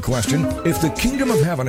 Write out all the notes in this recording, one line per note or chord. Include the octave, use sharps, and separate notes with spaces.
F#6
C4
D#4
E6
G#4
A3
B1
B6
A4